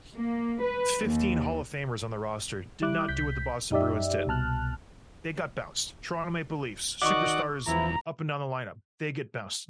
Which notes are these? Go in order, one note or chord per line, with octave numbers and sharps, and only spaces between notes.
A#3
B4
D#2
G3 E4 D6 F#6
C2 G6 B6
F#2 D#4 G4 D5 E5
C2 B2 A5 F6 F#6
D#3 F#4 D5 D#5 F#5 C#6 D6
E2 E3 F3 E4 A#5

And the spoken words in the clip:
15 Hall of Famers on the roster, did not do what the Boston Bruins did they got bounced. Toronto Maple Leafs, superstars up and down the lineup, they get bounced.